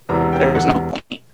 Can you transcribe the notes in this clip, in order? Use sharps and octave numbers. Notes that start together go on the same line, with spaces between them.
E1 E2 C3 E3 A#5
G5
F#5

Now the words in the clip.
there was no point.